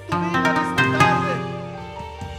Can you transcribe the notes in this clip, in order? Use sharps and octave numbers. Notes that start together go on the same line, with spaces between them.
F3
C4
A#4
D#4
C3 C5
F3 G#4